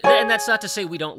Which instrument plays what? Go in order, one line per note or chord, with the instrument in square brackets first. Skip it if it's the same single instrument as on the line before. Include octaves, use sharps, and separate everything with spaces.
[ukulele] G#4 C#5 G#5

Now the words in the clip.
th- and that's not to say we don't